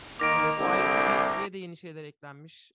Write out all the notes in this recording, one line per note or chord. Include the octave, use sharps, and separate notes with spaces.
D#3 A#3 D6 A#6 D7
C2 D3 E4 G4